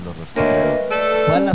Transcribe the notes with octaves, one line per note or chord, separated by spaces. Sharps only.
D2 A#3 A#4 C#5 D#5 E5
B4
A3 A4 D5
C#4